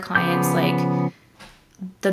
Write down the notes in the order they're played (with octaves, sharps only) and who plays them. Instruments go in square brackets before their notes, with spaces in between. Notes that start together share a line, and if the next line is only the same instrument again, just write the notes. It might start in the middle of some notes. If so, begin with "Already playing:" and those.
[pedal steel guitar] C#3 F3 B3 D6 G6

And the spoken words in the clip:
clients like the